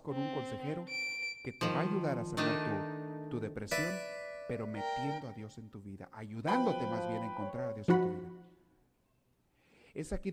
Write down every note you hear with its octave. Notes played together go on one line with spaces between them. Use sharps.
C4
D7
D#3 F3
D#3 A3 D4 D#4
B4 D5 E5
A#4 G5
F3 F#3 B4 G5 B5
C#5
F3 D#4 F#4 F#5 B5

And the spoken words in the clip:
con un consejero que te va a ayudar a sanar tu, tu depresión, pero metiendo a Dios en tu vida, ayudándote más bien a encontrar a Dios en tu vida. Es aquí